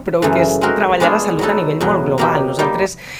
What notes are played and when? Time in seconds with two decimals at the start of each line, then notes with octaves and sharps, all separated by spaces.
0.22 F#2 C#3 E3 A3
0.61 G#3 C4 D#4 F#4 A#4
1.00 G#3 B3 D4 F4 G#4
1.39 F#3 B3 D#4 F#4 A4
1.80 E2 B2 F#3
2.18 B2 F#3 A#3 D#4 G4
2.59 G3 A#3 D#4 G4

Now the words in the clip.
però que és treballar la salut a nivell molt global. Nosaltres